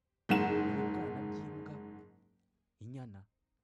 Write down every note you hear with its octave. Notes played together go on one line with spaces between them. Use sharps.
F#1 G#2 F#5 E7